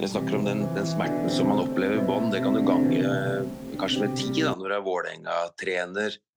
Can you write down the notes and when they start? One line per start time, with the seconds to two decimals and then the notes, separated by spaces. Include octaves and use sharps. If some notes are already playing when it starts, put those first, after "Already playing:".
Already playing: B2 G3
0.15 C3 E3
0.37 C4
0.60 E3
0.82 E3
1.04 B2 D3 E3
1.27 C3 C4
1.50 A3
1.72 C4
1.94 B2 E4
2.17 A3
2.39 C3 E4
2.58 D3 A3
2.71 C3
2.84 B2 E3
3.07 A3
3.29 C4
3.51 C4
3.73 D3 C4
3.83 C3
3.90 B2
3.95 C3 G4
4.19 C3 G3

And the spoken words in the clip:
når jeg snakker om den, den, smerten som man opplever i bånn, det kan du gange eh, kanskje med ti da, når du er Vålerenga-trener.